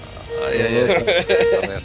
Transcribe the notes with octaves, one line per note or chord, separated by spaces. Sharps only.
A#4
A#4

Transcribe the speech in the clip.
Ay, ay, ay, vamos a ver.